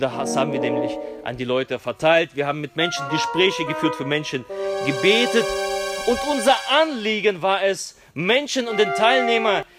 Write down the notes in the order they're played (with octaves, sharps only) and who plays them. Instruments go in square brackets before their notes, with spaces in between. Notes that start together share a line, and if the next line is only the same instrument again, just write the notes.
[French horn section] D#3 F#3 A#3
B3 D4 D#4 A4 A#4 C#5
[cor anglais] F5
C#4
A#4
B4
B4
D#4
B4
[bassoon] G3 [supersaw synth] C#5 G5
[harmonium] G4 [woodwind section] F5